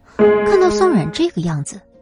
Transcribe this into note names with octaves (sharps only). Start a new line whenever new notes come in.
G#3 G#4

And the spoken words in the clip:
看到宋冉这个样子。